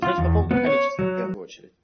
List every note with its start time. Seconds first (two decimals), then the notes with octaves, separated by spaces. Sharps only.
0.03 F4
0.18 E2
0.51 B3
0.66 C#5
0.99 F#3